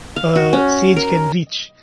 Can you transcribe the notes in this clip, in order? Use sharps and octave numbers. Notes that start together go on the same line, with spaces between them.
F5
F#4
C#4
A#4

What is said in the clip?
uh, sage can reach.